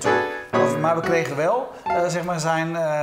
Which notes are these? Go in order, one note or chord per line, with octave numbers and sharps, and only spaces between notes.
B3 D4 F#4 G#4 A4 B4
A#1 B2 C#5 B5 D#6
F#4
F5 A5